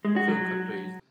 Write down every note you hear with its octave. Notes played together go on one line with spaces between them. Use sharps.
G#3
F#4
F#3